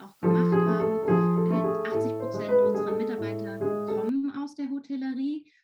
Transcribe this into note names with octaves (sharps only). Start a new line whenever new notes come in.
F3 A4
G#4
A3
A4
A4
F3 G#4
A4
A3
G#4
A2 A4
C5
G#3
B4
A4
G#3 G#4
A4
A2
G#3 G#4
A4